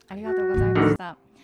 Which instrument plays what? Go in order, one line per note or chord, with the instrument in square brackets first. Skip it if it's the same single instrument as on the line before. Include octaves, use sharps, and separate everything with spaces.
[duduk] F#4
[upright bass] A1 F3
[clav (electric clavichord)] D2 D3 D#3